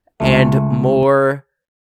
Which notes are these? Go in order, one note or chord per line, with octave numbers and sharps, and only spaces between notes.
C#2 A3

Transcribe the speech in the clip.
and more